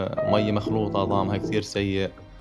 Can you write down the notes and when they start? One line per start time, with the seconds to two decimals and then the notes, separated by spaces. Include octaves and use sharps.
0.17 D#5
0.27 B1 E5
0.66 A2 E3 A3
1.05 B1
1.43 A2 E3 A3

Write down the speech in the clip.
مية مخلوطة طعمها كثير سيء